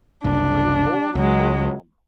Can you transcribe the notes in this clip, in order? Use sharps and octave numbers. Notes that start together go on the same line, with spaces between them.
F#1 C2 D4
C#2 F#3 G#3